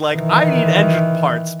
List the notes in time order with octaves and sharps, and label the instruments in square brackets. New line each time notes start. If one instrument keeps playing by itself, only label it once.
[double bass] D#3 E3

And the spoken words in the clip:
like, "I need engine parts.